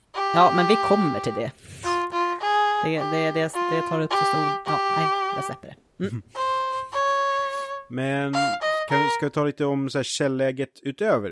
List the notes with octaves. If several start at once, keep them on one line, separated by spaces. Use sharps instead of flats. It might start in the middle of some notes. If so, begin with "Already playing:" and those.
G4
F4
F4
G#4
G4
F4
G4
G4
C5
C#5
F5
D#5
A#4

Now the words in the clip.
ja, men vi kommer till det. Det, det, det, det tar upp så stor, ja, nej, jag släpper det. Mm. Men kan ska vi ta lite om så här källäget utöver?